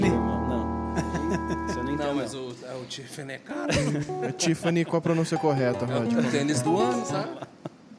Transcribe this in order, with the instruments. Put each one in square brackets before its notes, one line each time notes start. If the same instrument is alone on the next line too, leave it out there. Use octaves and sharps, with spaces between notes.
[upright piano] D#1 [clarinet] E4
[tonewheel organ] D4
D3
F#4
[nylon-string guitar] G5
G4
G2
G4
A#3
A3
B2
G#4
F#4
C#5
D3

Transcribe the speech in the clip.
verde, irmão. Não. Aí, isso eu não entendo. Não, mas o, é, o Tiffany é caro. É Tiffany com a pronúncia correta, É Rod. o tênis do ano, tá?